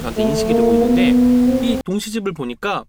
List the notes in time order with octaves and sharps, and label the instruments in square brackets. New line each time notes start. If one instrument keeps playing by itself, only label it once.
[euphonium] A3
A#3
B3
C4